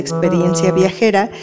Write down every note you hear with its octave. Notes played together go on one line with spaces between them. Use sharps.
E3
F#3
E3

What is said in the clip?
experiencia viajera,